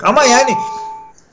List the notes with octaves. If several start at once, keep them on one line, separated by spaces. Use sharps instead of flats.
G#4 A5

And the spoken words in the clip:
Ama yani